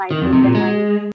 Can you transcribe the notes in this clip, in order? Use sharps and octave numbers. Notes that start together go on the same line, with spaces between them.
D#3
F2
C3
A#2
G#3